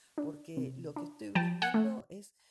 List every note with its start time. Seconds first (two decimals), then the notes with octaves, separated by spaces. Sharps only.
0.18 D4
0.57 C3
0.96 D4
1.35 F3 G5 A5
1.62 F#5 G#5
1.74 A3